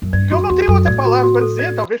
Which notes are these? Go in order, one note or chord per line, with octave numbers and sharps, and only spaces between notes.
F#2
G2 D5
F#2 F#4
E2 F#4
F#2 A4
A2 D5
F#4
F#4
A4
D5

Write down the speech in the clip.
Que eu não tenho outra palavra para dizer, talvez